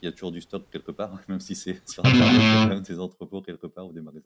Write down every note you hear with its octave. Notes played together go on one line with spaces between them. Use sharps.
C3
B2
A2
B2
A2